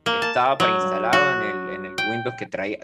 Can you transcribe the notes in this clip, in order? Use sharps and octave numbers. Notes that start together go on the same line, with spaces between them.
A#3
A5
F#3
F#4
G5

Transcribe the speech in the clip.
Estaba preinstalado en el, en el Windows que traía.